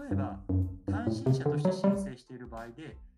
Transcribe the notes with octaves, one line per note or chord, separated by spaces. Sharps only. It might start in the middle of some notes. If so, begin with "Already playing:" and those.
G2
F#2
G2
A2
C3
D3
F#3
G3